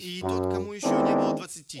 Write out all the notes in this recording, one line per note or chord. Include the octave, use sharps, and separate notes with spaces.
F#2
D#3 G#3 B3 C4 D4 E4